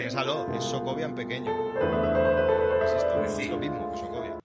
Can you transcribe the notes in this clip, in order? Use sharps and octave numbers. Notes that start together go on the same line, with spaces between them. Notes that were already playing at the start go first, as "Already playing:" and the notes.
Already playing: C3 B3 B4 C5 D5
F4
A4
F4
C2 B2 G#3 B3
A4
C5
E2 D3 A3 E4 B4
E5
E5
C5
C5
B4
A4
B4
C5
E5
D5
D2 D3 G#3
F4
E4